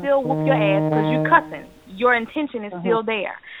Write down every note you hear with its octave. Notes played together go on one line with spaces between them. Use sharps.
D#3
D#3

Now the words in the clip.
still whoop your ass because you cussing. Your intention is still there.